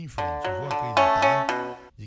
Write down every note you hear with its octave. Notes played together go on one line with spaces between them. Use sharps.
D3
F#3
D3
A3 C#4
C#4
B2